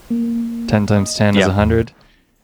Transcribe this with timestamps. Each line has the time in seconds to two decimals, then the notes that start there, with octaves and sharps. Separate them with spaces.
0.10 A#3
0.97 D#5
1.59 E2